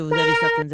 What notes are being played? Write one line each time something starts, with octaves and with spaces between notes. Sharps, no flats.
A#4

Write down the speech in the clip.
vous avez certaines